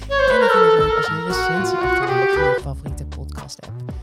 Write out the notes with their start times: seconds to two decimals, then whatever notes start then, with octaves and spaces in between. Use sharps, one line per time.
0.09 C#5
0.19 C5
0.30 B4
0.40 A#4
0.50 A4
0.79 A4
0.90 A#4
1.28 F#4
1.54 F4
1.71 F4
1.81 F#4
2.01 G#4
2.07 G4
2.37 B4